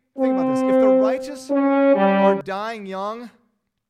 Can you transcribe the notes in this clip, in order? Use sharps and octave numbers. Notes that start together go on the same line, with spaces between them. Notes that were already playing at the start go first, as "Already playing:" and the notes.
C4
C#4
G3